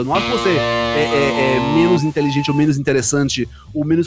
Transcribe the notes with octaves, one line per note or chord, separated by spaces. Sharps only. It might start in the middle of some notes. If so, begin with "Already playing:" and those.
A#2
D5
D#6
A5
A5